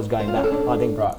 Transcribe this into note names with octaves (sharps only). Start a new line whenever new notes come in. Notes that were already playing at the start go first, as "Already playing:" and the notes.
C5
F4
C#4
A4
D4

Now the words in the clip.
is going back. I think Right.